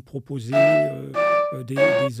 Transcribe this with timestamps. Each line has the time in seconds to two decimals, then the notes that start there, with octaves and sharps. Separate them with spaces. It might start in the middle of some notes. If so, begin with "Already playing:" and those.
0.53 E5
1.15 D5
1.77 C#5